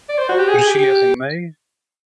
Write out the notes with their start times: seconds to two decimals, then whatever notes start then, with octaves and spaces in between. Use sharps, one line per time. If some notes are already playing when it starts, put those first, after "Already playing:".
0.09 D5
0.18 C5
0.29 F#4
0.38 G4
0.48 G#4
0.58 G#4
0.67 G4